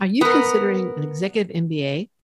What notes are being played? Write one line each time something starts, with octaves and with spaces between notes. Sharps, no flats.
B3 A#4